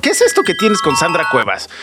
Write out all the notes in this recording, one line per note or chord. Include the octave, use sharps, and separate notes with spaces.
B6
G#6
G7
E6
C#6
A#5
A5
F#6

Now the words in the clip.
¿Qué es esto que tienes con Sandra Cuevas?